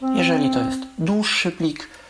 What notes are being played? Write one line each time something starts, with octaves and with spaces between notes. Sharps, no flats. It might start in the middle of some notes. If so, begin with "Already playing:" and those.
C4